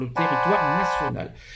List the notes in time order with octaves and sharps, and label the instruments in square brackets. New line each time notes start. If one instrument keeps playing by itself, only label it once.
[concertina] C5 D5 F#5 G#5 A5 B5